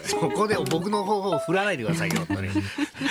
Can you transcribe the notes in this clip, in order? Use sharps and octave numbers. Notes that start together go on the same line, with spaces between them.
D#4 G#4
C2 B2 F#3 F#4 G4
A#5
E5
E3
G2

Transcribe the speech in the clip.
そこで僕の方を振らないでくださいよ、本当に。